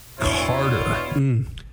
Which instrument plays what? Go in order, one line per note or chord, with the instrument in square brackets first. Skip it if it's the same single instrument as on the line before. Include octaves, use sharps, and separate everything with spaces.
[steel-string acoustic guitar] E2 B3 D4 [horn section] B2 E4 [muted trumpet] F4 [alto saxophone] C#5